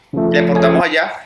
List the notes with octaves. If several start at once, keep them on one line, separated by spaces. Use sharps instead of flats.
C#3 F3 A3
F3 A3 C#4 G#4